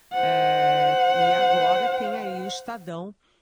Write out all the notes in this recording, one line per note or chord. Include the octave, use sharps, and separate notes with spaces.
C5 F#5